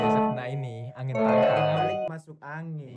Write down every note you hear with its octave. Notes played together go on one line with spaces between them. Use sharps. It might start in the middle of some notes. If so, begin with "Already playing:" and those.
Already playing: A3 D#5 F#5
A3 C#5
C5 D#5
F#5
C#5 E5
D#5 F#5
D#5 F#5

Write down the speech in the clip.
biasa kena ini angin pantai. Balik-balik masuk angin.